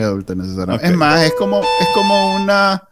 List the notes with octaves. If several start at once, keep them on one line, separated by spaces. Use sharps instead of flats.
B4
A5